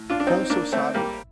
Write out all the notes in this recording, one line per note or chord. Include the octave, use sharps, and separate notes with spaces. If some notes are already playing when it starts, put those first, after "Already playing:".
Already playing: A2
D4 F4
D4
C4 D#4
A#3 D4
A3 C4
G3 A#3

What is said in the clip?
com o seu sabre,